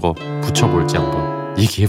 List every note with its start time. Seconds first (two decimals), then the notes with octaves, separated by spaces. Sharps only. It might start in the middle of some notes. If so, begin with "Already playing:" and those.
0.16 D3 C5 E5
0.55 B3 F4 F#4
0.93 C#3 E4